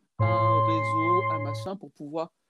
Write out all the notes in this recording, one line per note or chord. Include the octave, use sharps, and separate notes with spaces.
A2 C#5 G#5 C6